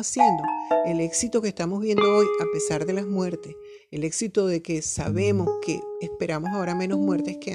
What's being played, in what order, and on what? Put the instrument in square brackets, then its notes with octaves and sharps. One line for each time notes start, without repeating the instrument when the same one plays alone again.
[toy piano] F5 F#5 G#5 A5
D#4 A#5
D#4 B4 E5
[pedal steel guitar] G#4 D6
[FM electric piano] G#2
G#4
G#5
D4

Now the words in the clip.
haciendo. El éxito que estamos viendo hoy, a pesar de las muertes, el éxito de que sabemos que esperamos ahora menos muertes que